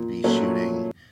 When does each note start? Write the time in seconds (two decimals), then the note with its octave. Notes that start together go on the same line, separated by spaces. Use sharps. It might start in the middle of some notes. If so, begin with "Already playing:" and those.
Already playing: A#2
0.24 A#2 F#3 A3 C#4